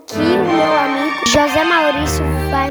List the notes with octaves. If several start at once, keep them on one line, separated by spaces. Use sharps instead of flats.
E2 G#2 A3 B3 D4
D4 D#4 A4 D#5 G5 C6
A#5 C#6 D6 A6
F5 F#5 A5 C6 D#6 G6
D#2
G4